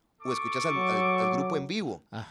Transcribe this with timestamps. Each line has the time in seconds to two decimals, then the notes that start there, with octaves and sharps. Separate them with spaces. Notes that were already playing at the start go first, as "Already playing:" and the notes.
0.22 A4 C#6 D6
0.75 F#3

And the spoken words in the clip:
o escuchás al, grupo en vivo.